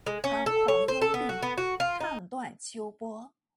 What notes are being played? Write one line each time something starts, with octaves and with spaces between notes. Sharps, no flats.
G#3
C#4
A4
C#5
C5
A4
B3
F#4
B3
F#4
F4
D#4